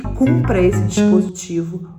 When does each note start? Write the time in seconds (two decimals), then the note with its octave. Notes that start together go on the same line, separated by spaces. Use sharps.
0.04 G1
0.27 B2
0.44 A#1
0.58 A#1
0.73 G#2
0.97 G#3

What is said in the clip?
cumpra esse dispositivo